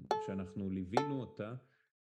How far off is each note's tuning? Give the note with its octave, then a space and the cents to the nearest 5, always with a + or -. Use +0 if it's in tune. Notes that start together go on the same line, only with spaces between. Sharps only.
A4 -30
A4 +0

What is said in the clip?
שאנחנו ליווינו אותה,